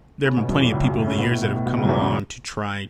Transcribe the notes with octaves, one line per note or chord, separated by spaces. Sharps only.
C#3 C#4
B2 B3
F#2 F#3
E2 E3
C#2 C#3
F#2 F#3
A2 A3
C#3 C#4
B2 B3
A2
B2
A2
B2
C#2 C#3
F#3
E2 E3
C#3 C#4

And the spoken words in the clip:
there have been plenty of people over the years that have come along to try